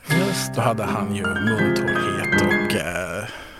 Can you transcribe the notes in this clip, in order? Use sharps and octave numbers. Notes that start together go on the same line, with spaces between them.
C3 G3 G#6 C7
G#2 G3
F6
G6
G#6
C3 F3 G#3 G6 B6
G#6
D#6 G6
C7
G2 F3 G#3 G6 B6
G#6 C7